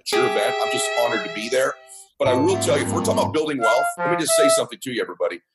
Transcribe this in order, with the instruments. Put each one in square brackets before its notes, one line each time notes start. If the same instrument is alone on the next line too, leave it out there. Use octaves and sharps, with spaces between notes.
[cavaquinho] G4 [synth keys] G#4 [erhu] E5
[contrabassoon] G#1 [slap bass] G#2 [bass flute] F4 [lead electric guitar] A5
[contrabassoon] A#2 [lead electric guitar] C#4 F#5 [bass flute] E5
[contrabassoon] F2 [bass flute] D#3 [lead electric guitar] G4 G#4
[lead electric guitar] G2 [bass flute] A#3
[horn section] F5
F3
E5